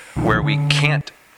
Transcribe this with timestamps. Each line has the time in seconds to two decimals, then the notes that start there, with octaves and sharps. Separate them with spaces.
0.17 B1 A#2 D#3 F3
0.42 D3 C#4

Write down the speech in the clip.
where we can't